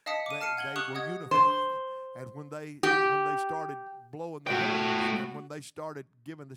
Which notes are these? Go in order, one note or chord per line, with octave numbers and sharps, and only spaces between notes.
D#5 F5 A5 D#6 B6 C#7
D6 D#7
A5 F6 C7 C#7 D#7
F#5 G#6 F#7 G7
G4 C#6 D#6 F#6 C#7 F#7
D#5 F#5 D#6 G#6
C5
G4
A3 F#4 G5